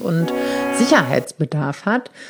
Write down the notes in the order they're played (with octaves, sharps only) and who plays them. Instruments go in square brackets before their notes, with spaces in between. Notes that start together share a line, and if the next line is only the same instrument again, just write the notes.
[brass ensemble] B2 C#4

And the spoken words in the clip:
und Sicherheitsbedarf hat.